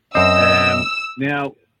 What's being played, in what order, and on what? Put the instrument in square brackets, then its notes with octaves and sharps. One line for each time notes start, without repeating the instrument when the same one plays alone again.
[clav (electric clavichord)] F#2 C4 [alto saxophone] D#5 [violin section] E6